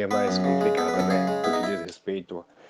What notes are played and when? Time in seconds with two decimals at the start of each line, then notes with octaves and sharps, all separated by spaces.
0.11 B3 B4
0.28 F#2
0.44 C#3
0.61 G#3
0.77 B3 A4
0.88 B4
0.94 F#2
0.99 A4
1.10 C#3 G#4
1.27 G#3
1.44 B3 E4
1.53 D#4
1.63 E4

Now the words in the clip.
é mais complicada, né? No que diz respeito